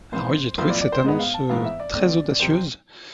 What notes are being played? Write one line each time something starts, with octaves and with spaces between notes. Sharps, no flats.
G#1 G#2 E3 B3 C5
B1 A2 F3 B3 C5
D5
D5
C5
G#2 G#3 B3
F5
A5
G#2 E3 B3 F5
E5
D5
D2 D3 A3 C4 D5
D5
F2 C3 F3 C5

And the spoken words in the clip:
Alors oui, j'ai trouvé cette annonce euh, très audacieuse.